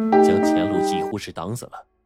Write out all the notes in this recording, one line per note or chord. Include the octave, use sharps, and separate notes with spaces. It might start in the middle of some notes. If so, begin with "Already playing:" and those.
Already playing: A3
D#4 G4
D#4
G3